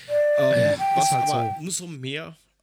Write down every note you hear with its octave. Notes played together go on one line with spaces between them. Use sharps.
D5
G5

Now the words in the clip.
Ähm, ja, was halt aber so. umso mehr